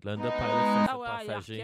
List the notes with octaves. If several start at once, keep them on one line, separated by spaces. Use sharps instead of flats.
G#3 B3 D#4